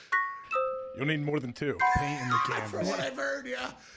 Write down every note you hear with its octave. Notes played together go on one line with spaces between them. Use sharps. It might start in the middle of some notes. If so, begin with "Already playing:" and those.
C#6 F#6 A#6 B6
C5 D#6 E6 E7
F#5 B5 C6 G6 C7
C6 C#6 D#6 F6